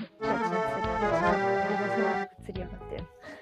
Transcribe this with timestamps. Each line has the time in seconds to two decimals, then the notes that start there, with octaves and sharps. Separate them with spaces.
0.21 C#3 A3 A4
0.31 A#3 A#4
0.40 A3 A4
0.43 F3
0.51 A3 A4
0.61 C#3
0.80 F3 A3
1.00 A#2 G#3 G#4
1.10 E3 E4
1.20 F3 G#3 F4
1.29 G3 G4
1.39 A#2
1.59 F3 G#3
1.79 A#2
1.98 F#3 A3